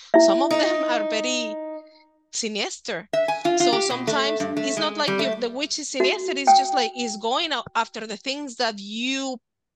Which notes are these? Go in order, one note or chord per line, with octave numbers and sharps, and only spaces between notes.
E4 E5
D#4
E5
G#5
F4
F4
G4
B2
A3
G2
A3
G#3
G3
A3
F#4
G5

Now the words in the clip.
Some of them are very sinister. So sometimes it's not like you're the witch is sinister, it's just like is going after the things that you